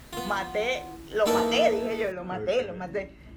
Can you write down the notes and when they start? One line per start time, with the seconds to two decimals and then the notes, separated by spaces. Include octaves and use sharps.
0.13 B3 F4
1.26 A#3 D#4 E4 A4 B4